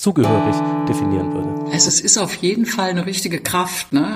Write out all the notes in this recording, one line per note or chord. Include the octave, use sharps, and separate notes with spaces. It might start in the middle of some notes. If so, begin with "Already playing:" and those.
D3 E3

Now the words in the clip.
zugehörig definieren würde. Also es ist auf jeden Fall eine richtige Kraft, ne?